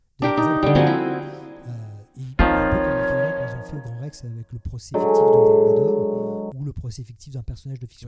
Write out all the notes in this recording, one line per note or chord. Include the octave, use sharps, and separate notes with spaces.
D4 G4 A#4
D#4
D3 G3
F3 C4 F#4 G#5
E4
D#3 F3 C4 D#4 F4 C#5
D3 F#3 G#3